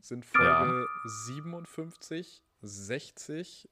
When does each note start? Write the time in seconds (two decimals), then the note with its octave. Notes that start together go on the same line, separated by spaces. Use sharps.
0.34 D6 D#6 F6 A6 D7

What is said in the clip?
sind Folge 57, 60